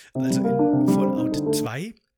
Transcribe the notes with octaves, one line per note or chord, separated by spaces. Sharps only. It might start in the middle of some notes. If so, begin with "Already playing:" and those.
C3
G3
A#3
D4
C3
G3
C4
D#4
D3
A3